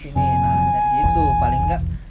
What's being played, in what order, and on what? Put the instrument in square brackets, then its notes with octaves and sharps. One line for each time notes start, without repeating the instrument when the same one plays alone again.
[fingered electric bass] F2 C3 [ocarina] G#5
[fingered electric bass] F1 B1 E2